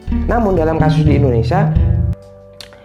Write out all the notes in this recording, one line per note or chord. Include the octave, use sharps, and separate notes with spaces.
D1 A#3
E1 A2
D#3 E3 C4 C#4
E2 B2 D3 G3
D#3
C2 F2 A#2 E3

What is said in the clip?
Namun dalam kasus di Indonesia